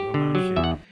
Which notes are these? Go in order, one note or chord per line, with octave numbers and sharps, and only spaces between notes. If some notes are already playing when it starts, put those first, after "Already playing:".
Already playing: G4
D3
F#3
E2 E5
F#5